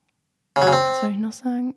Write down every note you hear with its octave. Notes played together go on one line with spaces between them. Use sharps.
C#3
F#3
C#3
C4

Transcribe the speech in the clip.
was soll ich noch sagen?